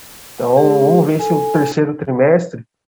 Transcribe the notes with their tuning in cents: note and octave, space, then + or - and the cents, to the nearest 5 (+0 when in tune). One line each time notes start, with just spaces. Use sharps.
G#3 +30 G4 +45
A4 +0 G#5 +0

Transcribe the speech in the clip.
Então vamos ver se o terceiro trimestre